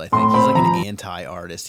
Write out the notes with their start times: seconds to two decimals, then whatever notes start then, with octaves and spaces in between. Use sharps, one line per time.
0.12 A2 C6
0.34 C4 B5
0.55 F3 A#5